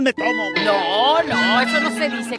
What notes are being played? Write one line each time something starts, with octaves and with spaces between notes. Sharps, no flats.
D#4 B4 B5
A5
A#3 B4
E5
G#4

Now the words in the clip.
me tomo, güey. No, no, eso no se dice,